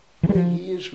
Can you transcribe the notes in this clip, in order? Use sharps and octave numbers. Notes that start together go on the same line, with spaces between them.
E3
G3
F3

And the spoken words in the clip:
where he is